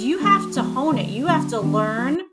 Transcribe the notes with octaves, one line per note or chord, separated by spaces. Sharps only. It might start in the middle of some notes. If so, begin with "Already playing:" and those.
Already playing: F#4
F3 A3 D4
F3 G#3 B3
D3 F3 A3
D3 F#3 B3 D4
D#3 G3 B3 D4
F#3 F4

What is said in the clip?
You have to hone it, you have to learn.